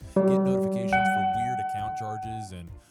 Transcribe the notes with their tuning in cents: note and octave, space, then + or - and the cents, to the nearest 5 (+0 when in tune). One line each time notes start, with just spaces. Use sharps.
G3 -35
F#5 +30